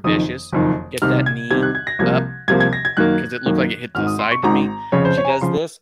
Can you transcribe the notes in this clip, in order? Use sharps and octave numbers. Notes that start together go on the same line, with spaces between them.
F#1 F2 D#3 D#6
F#1 F2 D#3
C2 C3 D#3 F6
G#6
C2 C3 D#3 G#6
F#6
G#6
A#6
C2 C3 F3 A#3 G#6
C2 C3 F3 A#3 G#6
G#6
A#6
G#6
F#2 D#3 A#3 F#6
F#2 D#3 A#3
G#1 G#2 D#3 F6
D#6
C6
C#6
G#1 G#2 D#3 A#5
F2 C#3 F3 C#5
C5
C#5
G#5
A#5
C#3 F3 C6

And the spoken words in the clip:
vicious, get that knee up because it looked like it hit to the side to me. She does this,